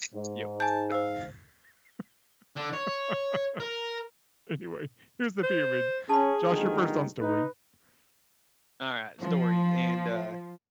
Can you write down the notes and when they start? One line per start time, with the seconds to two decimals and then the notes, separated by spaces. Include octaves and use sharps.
0.15 G#2
0.60 G#5 A5 G6
0.92 C5 F5 E6
2.56 D3
2.73 C#5
3.60 A#4
5.43 C5
6.09 C#4 G#4 A5 B5
6.45 G1 G#2 D#3
7.21 D#4 B4
9.21 F3